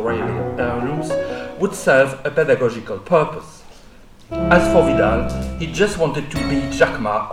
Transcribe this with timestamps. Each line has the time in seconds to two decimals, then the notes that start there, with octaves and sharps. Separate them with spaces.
0.08 F2
0.21 B1
0.39 B3
0.59 E2
0.81 F#4
0.97 D#4
1.10 C#5
1.30 B3
4.32 C#2 F3 E4
4.99 C2
6.35 A#1 F2 C#4 E5 A#6 C#7